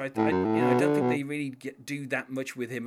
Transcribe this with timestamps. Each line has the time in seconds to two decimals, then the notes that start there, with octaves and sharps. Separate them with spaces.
0.17 A2
0.31 F#2
0.45 A2
0.59 B2
0.80 D3
1.01 B2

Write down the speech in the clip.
I, I you know, I don't think they really get do that much with him